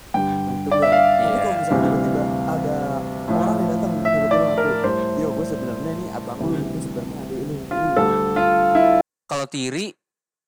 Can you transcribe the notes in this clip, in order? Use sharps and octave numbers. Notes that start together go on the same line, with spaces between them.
G2 D3 G3 G5
D5
E5
F5
D2 C3 E3 G3
A2 F3
E5
D5
A#4
A2 G3 C5
D2 C3 E3 G3
F4
D2 D3 G3 A4
F4
E4